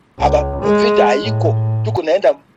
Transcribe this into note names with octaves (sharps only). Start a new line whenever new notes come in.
C#2
G#3
A2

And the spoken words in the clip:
aba, vita haiko, tuko naenda